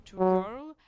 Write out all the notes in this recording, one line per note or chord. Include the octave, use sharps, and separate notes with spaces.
F#3